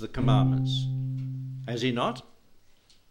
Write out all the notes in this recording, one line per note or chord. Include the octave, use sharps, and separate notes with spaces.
C3 C4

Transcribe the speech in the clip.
the commandments. Has He not?